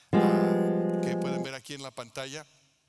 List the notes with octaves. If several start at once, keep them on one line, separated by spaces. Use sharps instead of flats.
F3 G3 G#3 B3